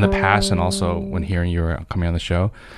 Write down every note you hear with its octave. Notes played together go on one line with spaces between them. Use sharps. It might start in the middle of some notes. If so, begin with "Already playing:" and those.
G3